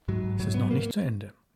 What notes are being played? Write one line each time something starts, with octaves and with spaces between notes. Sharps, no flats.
G#2 F#3
G#2 F#3
B3
A#3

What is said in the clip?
Es ist noch nicht zu Ende.